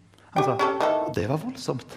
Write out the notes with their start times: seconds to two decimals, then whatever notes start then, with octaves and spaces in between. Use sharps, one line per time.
0.36 G4 G5
0.59 C#4 G4 A4
0.80 D#3 E3 A4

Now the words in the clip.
Han sa ja, det var voldsomt.